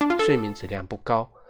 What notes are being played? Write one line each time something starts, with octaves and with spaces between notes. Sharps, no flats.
D4
F4
A4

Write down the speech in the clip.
睡眠质量不高，